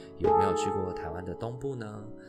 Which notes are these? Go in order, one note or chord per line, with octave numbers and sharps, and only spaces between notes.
G#4 A4